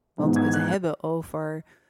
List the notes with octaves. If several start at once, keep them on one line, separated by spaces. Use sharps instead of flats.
G#2 E3 B3 D#4
G#6
F#6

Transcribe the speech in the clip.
Want het hebben over